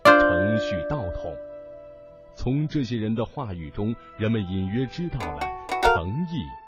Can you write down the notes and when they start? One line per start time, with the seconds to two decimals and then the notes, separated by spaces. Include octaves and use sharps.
0.05 D4 F4 C5 D5 G6
5.20 D3 B3
5.41 F#4
5.69 E3 F#4
5.83 F#4 A4 A#4 F5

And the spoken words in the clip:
承续道统。从这些人的话语中，人们隐约知道了诚意、